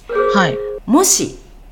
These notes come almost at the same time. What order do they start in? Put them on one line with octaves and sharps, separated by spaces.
A#4 C#5 G#4 C5